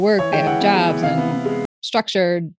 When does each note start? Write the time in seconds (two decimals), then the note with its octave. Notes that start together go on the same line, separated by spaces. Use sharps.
0.19 E3 C#5
0.33 G#3 G5
0.47 E3 F#5
0.61 B3
0.75 G#3
0.89 E3
1.03 C3 F5
1.18 B3
1.31 B3
1.45 G#3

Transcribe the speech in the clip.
work, they have jobs and structured